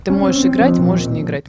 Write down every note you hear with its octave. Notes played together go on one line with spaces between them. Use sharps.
C#4
C4
C4
F3
A#2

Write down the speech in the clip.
Ты можешь играть, можешь не играть.